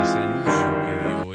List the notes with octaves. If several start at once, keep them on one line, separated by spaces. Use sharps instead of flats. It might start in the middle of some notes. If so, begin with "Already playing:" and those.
Already playing: E3 G#3 C4 F4
G1 F#2 D#3 G3
E3 G#3 C#4